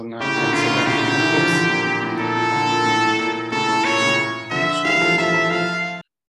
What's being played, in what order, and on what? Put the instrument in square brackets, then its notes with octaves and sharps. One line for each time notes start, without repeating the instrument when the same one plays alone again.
[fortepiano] A2 C#3 [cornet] G4
[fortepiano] A#2 D3
[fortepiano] A#2 D3 [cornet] F4
[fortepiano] A2 C#3
[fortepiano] A#2 D3 [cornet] G4
[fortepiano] A#2 D3
C#3 E3
D3 F3
D3 F3
A#2
A#2
A2
[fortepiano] A#2 [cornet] A4
[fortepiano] A#2
A#2 D3
A#2
A2
A#2
[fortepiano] A2 C#3 [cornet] A4
[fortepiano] A2
[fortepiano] A#2 [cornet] C#5
[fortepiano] A2 C#3
[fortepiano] D3 F3 [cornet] E5
[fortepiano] E3 G3 [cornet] F5
[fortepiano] F3 A3
[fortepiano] F3 A3 [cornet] E5
[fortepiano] F3 A3
[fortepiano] F3 A3 [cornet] F5